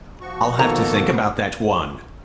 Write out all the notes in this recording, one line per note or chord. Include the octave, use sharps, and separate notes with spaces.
F3 F#4 C#6
B2 D#3 A#3 A4 A#5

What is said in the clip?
I'll have to think about that one.